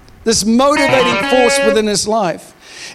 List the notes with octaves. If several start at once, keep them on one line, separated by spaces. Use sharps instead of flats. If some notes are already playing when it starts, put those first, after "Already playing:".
D#4
B2
F3
G3
C#4